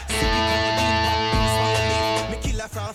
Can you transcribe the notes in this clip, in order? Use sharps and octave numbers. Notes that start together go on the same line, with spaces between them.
A2 A3